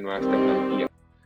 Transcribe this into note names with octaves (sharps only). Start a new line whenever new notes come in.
D#3 G3 C4